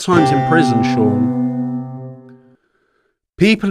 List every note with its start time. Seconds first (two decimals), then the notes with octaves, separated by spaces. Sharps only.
0.13 C3 G4
0.46 B3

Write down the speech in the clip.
times in prison, Shaun, people